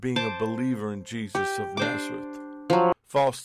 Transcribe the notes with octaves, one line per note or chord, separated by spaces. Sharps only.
C5 A5 D6
G4
D4 C5 D6
F3 F#3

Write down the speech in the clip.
being a believer in Jesus of Nazareth. False